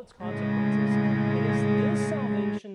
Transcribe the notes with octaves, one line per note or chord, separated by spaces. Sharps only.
A2 C#3 G#3